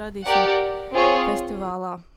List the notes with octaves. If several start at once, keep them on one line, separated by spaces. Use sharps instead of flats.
G4 A#4 D5 F#5
C4 F4 G#4 C#5